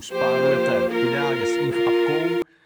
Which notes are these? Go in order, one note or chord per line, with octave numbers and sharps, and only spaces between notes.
F3 A#3 G4 C5
F4 A#4
F4 A#4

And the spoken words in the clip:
spárujete ideálně s EVE appkou,